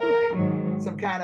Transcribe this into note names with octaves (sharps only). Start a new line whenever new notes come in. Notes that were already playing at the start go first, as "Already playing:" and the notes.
Already playing: A#4
G#2 D#3 F#3